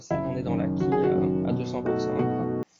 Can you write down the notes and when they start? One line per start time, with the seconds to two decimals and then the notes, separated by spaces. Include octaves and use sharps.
0.11 F#1 E4
0.46 F#2 D#3
0.80 F#1 F#4
0.92 G#4
1.03 F#4
1.15 F#2 D#3
1.50 B2
1.85 A3 D#4 F#4 A4
2.19 B2 F#4